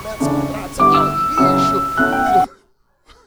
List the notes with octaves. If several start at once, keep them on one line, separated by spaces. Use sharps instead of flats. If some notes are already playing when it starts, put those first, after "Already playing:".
Already playing: C#6
C#3 E3 A3 D4
D3 G3 B3 E4 D6
E6
E2 C#3 F#3 C#4 E4 E6
B2 A3 C#4 E4 F#6
G5
F#5